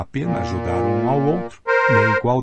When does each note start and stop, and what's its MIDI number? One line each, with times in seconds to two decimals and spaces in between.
0.23 1.47 46
1.67 2.18 70
1.67 2.18 72